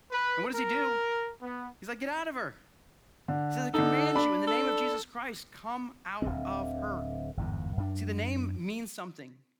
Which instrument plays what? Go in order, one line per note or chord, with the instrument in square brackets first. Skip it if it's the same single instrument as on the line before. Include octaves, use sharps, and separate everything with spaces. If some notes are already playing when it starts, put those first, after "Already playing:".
[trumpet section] B4
A#4
B3
[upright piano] D3
[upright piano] D3 D#4 [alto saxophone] A4
[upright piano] D4 B5
[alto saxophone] A4
[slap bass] D1 G#1 D3 C4
G1 E2 G#2
F#2 D4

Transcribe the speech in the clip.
And what does he do? He's like, get out of her. He says, I command you in the name of Jesus Christ, come out of her. See, the name means something.